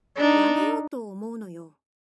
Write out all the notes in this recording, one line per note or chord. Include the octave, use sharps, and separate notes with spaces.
D4 D#4